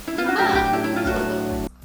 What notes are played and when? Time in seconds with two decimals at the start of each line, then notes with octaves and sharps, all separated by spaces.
0.07 E4
0.18 F4
0.29 F#4
0.38 A2 F#3 A3 D4 G4
0.49 F#4
0.55 G4
0.73 A2 F#3 A3 D4 E4
0.84 E4
0.96 F4
1.06 A2 F#3 A3 D4 F#4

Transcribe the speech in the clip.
今そうそう。